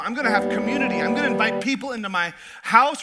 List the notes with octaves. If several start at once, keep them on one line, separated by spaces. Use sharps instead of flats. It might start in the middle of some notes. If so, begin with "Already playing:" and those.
D#2 G3 B3